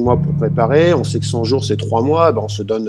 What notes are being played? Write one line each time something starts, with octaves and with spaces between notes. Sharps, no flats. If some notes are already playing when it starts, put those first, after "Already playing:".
G#2 D3 F3 G#3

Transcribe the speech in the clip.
mois pour préparer, on sait que 100 jours c'est 3 mois, ben on se donne